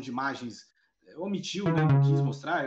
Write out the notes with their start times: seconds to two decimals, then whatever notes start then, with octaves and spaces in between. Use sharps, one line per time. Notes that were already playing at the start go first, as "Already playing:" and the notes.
1.66 E3
1.78 D#3
1.89 C#3